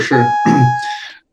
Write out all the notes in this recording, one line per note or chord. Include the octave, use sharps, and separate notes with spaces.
G#5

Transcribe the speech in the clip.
sure.